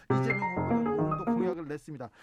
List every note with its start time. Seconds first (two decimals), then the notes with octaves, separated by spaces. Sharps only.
0.10 C3
0.30 C7
0.42 A#5
0.57 F1
0.70 A#3
0.86 G#4
0.98 D#3
1.11 D#6
1.27 A#3
1.40 F#3